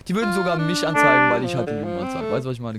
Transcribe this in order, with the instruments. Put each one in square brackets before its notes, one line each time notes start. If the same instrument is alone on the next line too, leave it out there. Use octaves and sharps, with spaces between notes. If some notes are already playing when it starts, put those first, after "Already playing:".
[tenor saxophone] F4
D4
[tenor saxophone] A3 [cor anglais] D4
[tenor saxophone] G3
F3
D3
F3
C4
A3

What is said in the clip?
die würden sogar mich anzeigen, weil ich halt den Jungen anzeige. Weißt du, was ich meine?